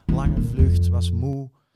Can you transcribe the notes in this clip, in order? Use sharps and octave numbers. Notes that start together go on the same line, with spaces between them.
E3
D3
A#2
F2